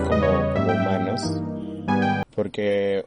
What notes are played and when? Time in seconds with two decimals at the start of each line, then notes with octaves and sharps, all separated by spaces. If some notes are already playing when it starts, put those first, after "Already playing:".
Already playing: E2 C#3 G3 B4
0.11 D#5
0.22 C#5
0.55 G#2 G3 A#3 E5
0.69 G5
0.80 E5
1.23 G2 E3 A#3 D#4
1.88 G#2 D#3 G3 B3 G#5
2.02 G5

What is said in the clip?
como, como humanos. Porque